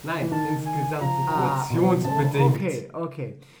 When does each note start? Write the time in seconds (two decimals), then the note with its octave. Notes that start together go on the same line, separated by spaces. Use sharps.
0.22 E3
0.32 D#3 A5
0.66 G#5
1.01 F3 A#5
1.29 F3
1.35 F#3
1.70 B2
2.04 C#3 A5
2.21 D3
2.38 D#3